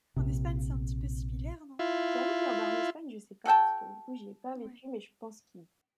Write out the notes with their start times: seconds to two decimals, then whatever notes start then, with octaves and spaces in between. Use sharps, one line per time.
0.16 A#1 C3
1.79 E4 F4
3.45 F#4 A4 G5 A5